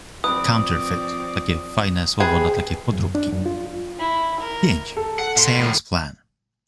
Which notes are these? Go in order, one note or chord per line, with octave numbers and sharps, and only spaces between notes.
F3 C4 B4 D5 D#6
C4 G#4 B4
F#2
D4
F#2
F4
E4
A#4
A4
F#5
A#2 C6
D2 A2